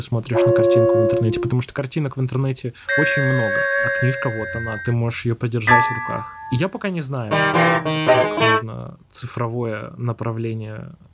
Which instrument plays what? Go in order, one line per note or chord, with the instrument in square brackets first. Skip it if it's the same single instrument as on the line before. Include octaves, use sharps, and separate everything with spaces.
[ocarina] F4 [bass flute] C#5
[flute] C#5 [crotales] G6 A#6 C7
[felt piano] A5 D6 G#6 A6 B6
[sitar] D#3 G3
A#2 E3 G4
D#3
B2 G4 D#5
G#3
A3 E4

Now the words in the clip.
смотришь на картинку в интернете. Потому что картинок в интернете очень много, а книжка вот она, ты можешь ее подержать в руках. И я пока не знаю, э, как можно цифровое направление